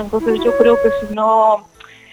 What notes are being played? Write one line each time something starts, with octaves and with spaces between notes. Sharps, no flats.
E4
F#4
E4
C#5